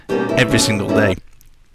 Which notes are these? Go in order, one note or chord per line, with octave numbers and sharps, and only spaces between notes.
B2 G3 A#3 C#4 G4
E4
B2 G3 A#3 C#4
B2 G3 A#3 C#4 E4